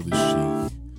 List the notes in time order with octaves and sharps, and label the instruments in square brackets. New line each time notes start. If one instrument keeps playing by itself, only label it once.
[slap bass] D3 A3 D4 [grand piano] E4 G4